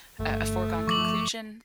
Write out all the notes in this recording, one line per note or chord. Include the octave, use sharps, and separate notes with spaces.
G1 A3
F3 C#6 D6 F#7